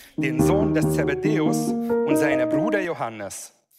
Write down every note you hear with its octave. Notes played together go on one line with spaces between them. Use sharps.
D#3
D#2
D#3
D#2
F#4
D#3
A#3
A#3
A#4
D#4
D#5
D#4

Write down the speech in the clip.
den Sohn des Zebedäus und seine Bruder Johannes.